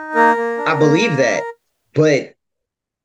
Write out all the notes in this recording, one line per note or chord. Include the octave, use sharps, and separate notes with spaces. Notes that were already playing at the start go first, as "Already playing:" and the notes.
Already playing: D#4
A#3 A#4
A#3
D4
A#3
A#3